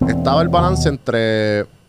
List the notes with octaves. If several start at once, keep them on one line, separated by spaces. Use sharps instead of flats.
E1 E2 C4
D#2 B2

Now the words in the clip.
estaba el balance entre